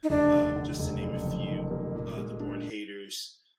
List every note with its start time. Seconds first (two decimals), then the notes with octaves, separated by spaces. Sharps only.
0.03 D#4
0.10 F1 D4
0.34 D#2
0.56 D3
0.80 F1
1.02 F#1
1.25 F2
1.48 D#3
1.71 A#3
1.95 A#2
2.17 G#3
2.40 D4